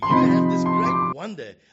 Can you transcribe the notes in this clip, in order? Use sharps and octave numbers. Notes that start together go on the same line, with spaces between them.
C6
C3 F3 C4 D#4 B5
C6
D6